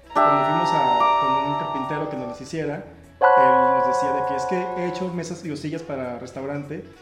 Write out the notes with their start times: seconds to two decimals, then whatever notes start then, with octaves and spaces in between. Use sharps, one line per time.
0.15 D4 G4 E5 A#5
1.00 D6
3.21 C5 C#5 F#5 A5 B5 F#6